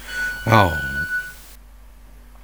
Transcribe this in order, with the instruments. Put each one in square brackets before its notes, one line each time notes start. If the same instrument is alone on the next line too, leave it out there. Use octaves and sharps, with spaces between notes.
[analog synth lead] F#6